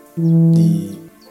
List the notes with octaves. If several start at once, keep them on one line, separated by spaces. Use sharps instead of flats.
E3